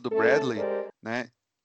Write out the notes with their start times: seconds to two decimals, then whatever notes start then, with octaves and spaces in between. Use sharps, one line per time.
0.11 A3 C#4 A4
0.56 G#3 G4 A#4 C5 D5